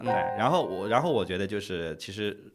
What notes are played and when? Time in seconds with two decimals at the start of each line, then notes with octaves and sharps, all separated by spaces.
0.06 C5 F#5 G5 A#5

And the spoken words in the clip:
嗯对，然后我然后我觉得就是其实